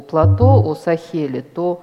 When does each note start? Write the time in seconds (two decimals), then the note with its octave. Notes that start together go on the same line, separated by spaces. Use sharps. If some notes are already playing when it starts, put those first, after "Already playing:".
0.23 G2
0.41 G2
0.50 G#2